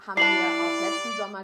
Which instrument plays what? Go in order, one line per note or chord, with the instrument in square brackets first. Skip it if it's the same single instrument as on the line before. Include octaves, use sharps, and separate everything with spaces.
[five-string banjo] G3 D4 [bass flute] E4 [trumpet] D5 [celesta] C7 F#7